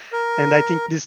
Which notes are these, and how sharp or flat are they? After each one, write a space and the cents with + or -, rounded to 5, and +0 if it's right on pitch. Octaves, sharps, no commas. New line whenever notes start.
A#4 +5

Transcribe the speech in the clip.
And I think this